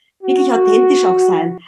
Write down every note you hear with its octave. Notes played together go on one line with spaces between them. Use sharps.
F#4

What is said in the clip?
wirklich authentisch auch sein.